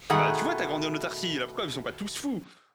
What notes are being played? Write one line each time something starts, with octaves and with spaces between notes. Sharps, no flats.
B2 D#3 A3 G#4 F#5